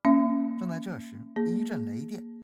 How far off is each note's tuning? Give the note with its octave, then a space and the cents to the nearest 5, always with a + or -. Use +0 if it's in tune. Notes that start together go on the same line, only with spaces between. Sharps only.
A#3 +0 C#4 -5 E5 +30
A#3 +0 G#4 +0